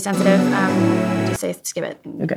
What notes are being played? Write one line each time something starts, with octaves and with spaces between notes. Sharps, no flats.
C#3 F#3 B3 D4 E6
A2 F#3 C#4 E4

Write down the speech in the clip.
sensitive. Um, you just say skip it and Okay.